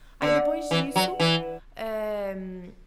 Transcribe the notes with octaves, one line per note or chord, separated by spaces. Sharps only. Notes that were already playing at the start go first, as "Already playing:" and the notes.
D3
E3
F#3
E3